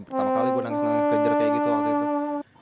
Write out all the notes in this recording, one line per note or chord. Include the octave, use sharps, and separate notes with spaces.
C4
D4